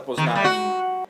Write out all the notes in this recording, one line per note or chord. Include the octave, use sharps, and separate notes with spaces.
D#3
E3
G3
F#4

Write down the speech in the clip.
poznáním.